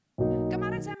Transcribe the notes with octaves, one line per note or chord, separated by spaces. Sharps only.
B1 B2 A#3 D#4
D#3